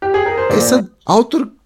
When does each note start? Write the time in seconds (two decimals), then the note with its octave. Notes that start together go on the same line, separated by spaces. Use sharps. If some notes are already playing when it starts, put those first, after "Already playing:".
0.02 G4
0.14 G#4
0.26 A#4
0.38 C5
0.49 A#2 D5